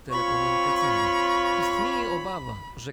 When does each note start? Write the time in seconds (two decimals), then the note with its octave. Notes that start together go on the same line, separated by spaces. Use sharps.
0.10 C4 F4 C#5 B5 C#6